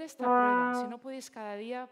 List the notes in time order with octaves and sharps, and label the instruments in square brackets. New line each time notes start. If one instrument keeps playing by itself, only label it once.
[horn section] B3